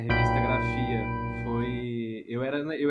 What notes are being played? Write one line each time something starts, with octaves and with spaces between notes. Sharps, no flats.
B1 A#2 G5 B5 D7